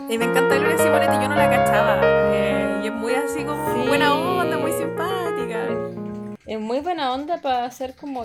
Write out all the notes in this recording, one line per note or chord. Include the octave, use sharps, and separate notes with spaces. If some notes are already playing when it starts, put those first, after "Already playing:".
Already playing: C#4
F3 A#4
A#4
G#2 G#4
A#4
G#2 A#4 D#5
C#5 F5
G#2 D#5 G#5
C#2 C#5 F5
C#5 F5
C#2
D#5
C#5
C#2
A#4 D#5
G#3
C#4
C#4
C#4 A#4
C#2
A#2 G#4
A#4
F3
G#4
A#2 A#4
A#4 D#5
A#2
G#4 C#5
F3 A#4
G#4
F3 A#4
G#4
F3 A#4
A#4
A#2 G#4 C#5
G#3